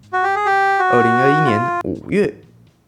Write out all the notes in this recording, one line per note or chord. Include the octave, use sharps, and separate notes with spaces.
F#4
G4
G#4
G4
F#4
F4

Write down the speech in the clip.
二零二一年五月，